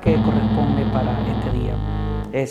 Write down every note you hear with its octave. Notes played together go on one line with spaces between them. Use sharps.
B1 G#2 A3
G#1